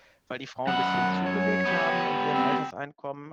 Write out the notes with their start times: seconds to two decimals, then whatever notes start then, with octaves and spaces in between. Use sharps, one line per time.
0.67 F#2 F#5 B5
1.25 C#5
1.65 B3 G4
2.34 C4